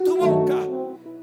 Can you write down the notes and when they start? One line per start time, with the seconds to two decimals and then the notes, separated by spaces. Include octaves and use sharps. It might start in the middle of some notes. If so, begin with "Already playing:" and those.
Already playing: F#4
0.19 G2 D#3 F#3 A3 D#4
0.67 C4